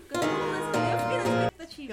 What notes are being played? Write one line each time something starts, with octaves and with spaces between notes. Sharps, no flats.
F4
D#3 G#3 G#4
A#2 A#3 F4
F4
A#2 F3 A#3 G#4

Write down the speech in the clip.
Porque todo mundo na expectativa. Eu fiquei na expectativa.